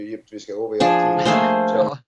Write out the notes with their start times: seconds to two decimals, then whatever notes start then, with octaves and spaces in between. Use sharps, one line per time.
0.80 F3 D4 G#4
1.25 A3 A#3 G#4 C5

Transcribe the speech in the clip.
hur djupt vi ska gå. Vi har en team ja.